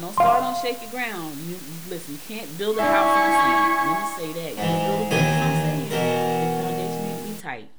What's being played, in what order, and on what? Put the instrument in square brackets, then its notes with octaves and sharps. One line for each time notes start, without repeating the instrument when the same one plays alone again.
[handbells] F5 C6
[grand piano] D4 E5 [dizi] E4 [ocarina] G#5 [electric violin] C#6
[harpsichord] G#2 E3
D#2 D#3 E3 G#5 D#6
B2 E3 A#4